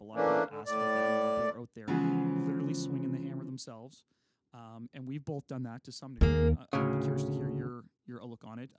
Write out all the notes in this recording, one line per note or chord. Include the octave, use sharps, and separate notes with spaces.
E3 A3 A#3 C#4 D4
D3
A2 D5
C#3 E3 F3 G#3 B3 F#4
D#2 A#3 G#4 A#4
D2 A2 C#3